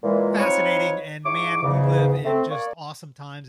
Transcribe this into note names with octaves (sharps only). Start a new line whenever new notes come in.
A#2 E3 G#3
C4 D#4 F4 B4 C#5
G#2 E4 C#6 D6
E2 G#2 C#3
A3 C4
A#3 C#5 D5